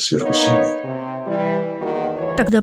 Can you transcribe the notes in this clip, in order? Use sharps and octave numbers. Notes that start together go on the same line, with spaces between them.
A#3 B3 D#4 C#5
C3
E3 G3
E2 D#3 A#3 F#4
D2 G2 E3 C#5